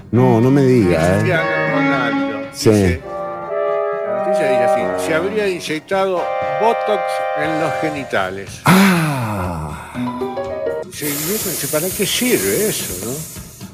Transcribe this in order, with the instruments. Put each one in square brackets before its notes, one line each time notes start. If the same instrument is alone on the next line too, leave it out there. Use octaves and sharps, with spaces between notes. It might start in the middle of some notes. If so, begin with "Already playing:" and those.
[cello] F#3
D#3
D#3 C#5
C#4
[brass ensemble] F2 A#2 F3 G4 D5
G#4 D5 E5
G3 D#5 G5
F#2
[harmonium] C5 D5 D#5 F5 G5
[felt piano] B2
B5
G4
C#5
D#5
A#4